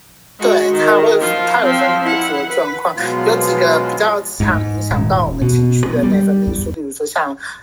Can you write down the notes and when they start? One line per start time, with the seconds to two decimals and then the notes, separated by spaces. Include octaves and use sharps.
0.40 G#3 F#4
0.71 D#3
1.20 F3 F4
1.62 F3 C4
2.03 E4 F#5
2.49 B4
2.96 B2 F3 F#3 G#3 B3 F4
4.40 G#2
4.91 D#1
5.42 B2
5.86 B3
6.03 G3
6.47 E2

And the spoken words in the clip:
对它会它有分泌不足的状况，有几个比较常影响到我们情绪的内分泌素，例如说像